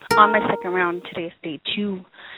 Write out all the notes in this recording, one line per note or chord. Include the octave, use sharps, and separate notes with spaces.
A#4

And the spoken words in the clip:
on my second round, today is day two,